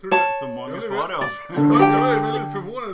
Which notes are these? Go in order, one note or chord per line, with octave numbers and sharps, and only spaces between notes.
C#5 A5
D5
D3
G4 G5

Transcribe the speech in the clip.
trodde... så många Jag blev- före oss. Jag var, jag var väldigt förvånad